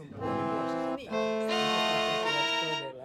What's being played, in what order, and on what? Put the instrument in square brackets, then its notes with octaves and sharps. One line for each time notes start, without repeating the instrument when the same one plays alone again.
[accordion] E3 C4
[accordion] A3 [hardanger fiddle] C5
[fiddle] F4 F#5 [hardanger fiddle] D#5
[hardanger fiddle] E4 A#4 [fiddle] A#5